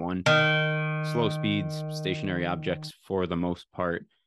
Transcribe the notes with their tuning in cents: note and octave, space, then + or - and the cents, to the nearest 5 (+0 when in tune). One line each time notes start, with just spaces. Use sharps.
D#3 -15